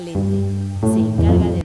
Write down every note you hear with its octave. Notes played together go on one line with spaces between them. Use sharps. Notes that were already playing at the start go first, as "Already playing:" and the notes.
G2
A2
E2
F2